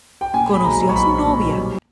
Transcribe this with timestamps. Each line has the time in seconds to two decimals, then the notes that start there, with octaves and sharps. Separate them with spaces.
0.21 G5
0.34 A#2 G#5
0.49 G#3 B5
0.64 B1 A#5
0.80 B1
0.89 C#6
0.95 B1 B5
1.11 A#2
1.26 A#2
1.41 B1
1.57 G3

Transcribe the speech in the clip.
Conoció a su novia